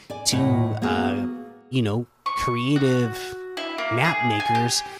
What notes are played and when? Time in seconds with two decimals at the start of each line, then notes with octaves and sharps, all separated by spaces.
0.10 D5 G#5
0.32 D#2 A2 F#5
0.82 A#3 B3 F#4 G#4
2.26 C#6
2.76 F#4
3.57 E4
3.78 A#3
4.05 G#4
4.40 G#5
4.55 G4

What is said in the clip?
to, uh, you know, creative map makers